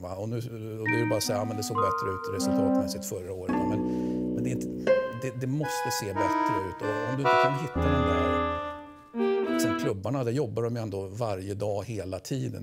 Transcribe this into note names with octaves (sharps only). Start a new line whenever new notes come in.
D#4 A#6 D7
B3
A#4 C6 D#6
G3 C4
B1 C#4 D4
C5
B4 G#5
D#4 E4 A#4
D4 C5 D5
F#4 B4 E5 D6 F6
E2 C4 D4 G#4
A#3 G4
B3 E4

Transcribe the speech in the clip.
Va? Och, nu, och det är ju bara att säga att ja, men det såg bättre ut resultatmässigt förra året. Va? Men, men det, är inte, det, det måste se bättre ut. Och om du inte kan hitta den där liksom klubbarna, där jobbar de ju ändå varje dag hela tiden.